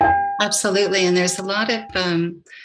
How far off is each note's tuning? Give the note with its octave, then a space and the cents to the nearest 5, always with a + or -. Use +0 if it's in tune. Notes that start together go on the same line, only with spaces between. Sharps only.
G5 +35